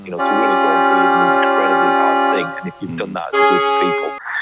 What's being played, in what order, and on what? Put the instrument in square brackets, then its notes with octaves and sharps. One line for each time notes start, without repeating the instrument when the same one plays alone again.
[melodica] C#4 F4 G4 D5
[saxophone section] C#4 G#4